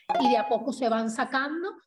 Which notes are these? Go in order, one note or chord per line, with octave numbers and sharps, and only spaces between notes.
G#5
F5
A#5
G#5